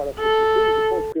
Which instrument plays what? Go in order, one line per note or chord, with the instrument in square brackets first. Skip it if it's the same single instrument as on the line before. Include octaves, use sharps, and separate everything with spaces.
[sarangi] A4